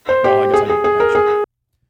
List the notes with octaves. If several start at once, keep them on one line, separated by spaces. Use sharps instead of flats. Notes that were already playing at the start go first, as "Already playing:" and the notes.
C5
G4
G#4
G#4
G#4
A#4
G#4